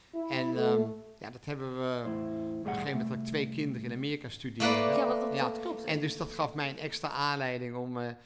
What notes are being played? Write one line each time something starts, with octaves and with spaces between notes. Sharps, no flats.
E4
A3
E2 A2 E4 C5
D#2 A2 G3 G#4 A#4 F#5
C2 A3
A3 A#3 B4 D5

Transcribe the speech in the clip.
En um, ja, dat hebben we op een gegeven moment had ik twee kinderen in Amerika studeren. Ja, dat, dat, ja. dat klopt. En dus dat gaf mij een extra aanleiding om uh,